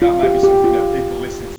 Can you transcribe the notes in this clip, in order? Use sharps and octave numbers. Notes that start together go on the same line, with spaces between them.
F4
G4
G4
F4